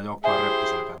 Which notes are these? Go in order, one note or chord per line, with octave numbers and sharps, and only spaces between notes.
E4 G4 G#4 C5 E5 G#5